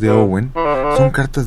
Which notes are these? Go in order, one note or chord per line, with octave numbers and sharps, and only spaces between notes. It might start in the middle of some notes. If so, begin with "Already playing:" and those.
B2
E3
D3
C3
D3
C4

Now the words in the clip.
de Owen son cartas